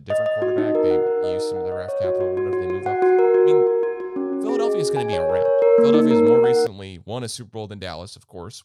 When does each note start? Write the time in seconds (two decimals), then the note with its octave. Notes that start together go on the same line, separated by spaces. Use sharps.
0.10 D#5
0.26 D#5
0.42 F#4
0.58 D#4
0.75 A#4
0.91 F#5
1.07 A#4
1.24 D#5
1.39 A#4
1.56 F#5
1.72 D#5
1.88 C#5
2.04 F#4
2.20 F#4
2.37 F#4
2.53 F#4
2.70 F#4
2.86 F#5
3.02 F#4
3.19 A#4
3.34 F#4
3.51 A#4
3.67 F#4
3.83 F#4
4.00 F#4
4.16 C#4
4.33 F#4
4.49 G#4
4.64 D#5
4.81 G#4
4.97 G#5
5.13 C#5
5.29 A#4
5.45 C#5
5.62 A#4
5.78 A#3
5.94 D#4
6.11 A#4
6.27 A#4
6.44 F#5